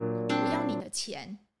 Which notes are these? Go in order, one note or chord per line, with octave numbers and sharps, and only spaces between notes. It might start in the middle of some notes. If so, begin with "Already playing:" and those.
Already playing: A#2 F#3 A#3 D4
C4 D4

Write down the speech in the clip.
我要你的钱。